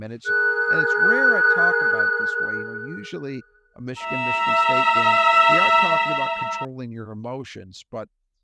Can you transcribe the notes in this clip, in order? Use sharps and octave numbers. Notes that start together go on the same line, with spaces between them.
G#4 A#4 F#6
E5 A#5